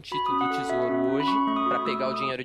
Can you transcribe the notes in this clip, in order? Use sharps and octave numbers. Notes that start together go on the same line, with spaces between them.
F#4 B5
C#4 D#6
F#5
A4
F#4 E5
C#4
C#4
B5
C#4 C#6
A3
D#6
F#4
A3 E6
A3
D#6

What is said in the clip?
título do Tesouro hoje para pegar o dinheiro